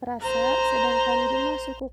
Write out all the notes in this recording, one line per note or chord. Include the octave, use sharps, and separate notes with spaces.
C5 A#5